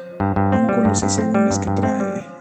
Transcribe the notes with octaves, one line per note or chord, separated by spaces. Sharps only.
G2
G2
C4
G3
G2
G2
C4
G3
G2
G2
C4
G3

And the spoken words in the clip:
aún con los asegúnes que trae